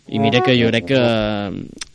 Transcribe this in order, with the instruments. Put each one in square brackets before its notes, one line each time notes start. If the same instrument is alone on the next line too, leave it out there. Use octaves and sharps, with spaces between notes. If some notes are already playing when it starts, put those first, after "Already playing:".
[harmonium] C#3
F#4
F2
F2
A2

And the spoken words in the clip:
I mira que jo crec que